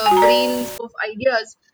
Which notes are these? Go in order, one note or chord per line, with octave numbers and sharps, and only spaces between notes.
G#5
F#4
A#5
D5